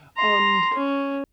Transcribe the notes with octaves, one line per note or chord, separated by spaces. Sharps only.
A#5 C6
C#4